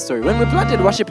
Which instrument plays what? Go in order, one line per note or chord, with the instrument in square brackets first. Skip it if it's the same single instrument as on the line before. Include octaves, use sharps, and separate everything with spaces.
[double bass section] C#2 [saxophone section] A#3